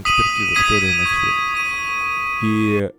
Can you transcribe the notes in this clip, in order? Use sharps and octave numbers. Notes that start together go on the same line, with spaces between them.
D#6 B6 D#7 F#7
D#6 G#6 B6 D#7
C#6 G#6 D#7
C#6 B6 D#7